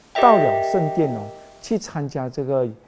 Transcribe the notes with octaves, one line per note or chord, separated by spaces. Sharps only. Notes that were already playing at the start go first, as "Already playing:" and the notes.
G4 A#4 D#5 E5 G5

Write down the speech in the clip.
到了圣殿哦，去参加这个